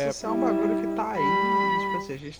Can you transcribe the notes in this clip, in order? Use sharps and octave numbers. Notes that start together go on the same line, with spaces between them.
G3 E4
G3 B5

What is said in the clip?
social é um bagulho que tá aí e, tipo assim, a gente